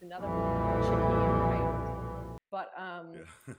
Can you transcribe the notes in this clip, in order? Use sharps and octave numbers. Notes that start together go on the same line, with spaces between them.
B1 F2 A#2 E3 G3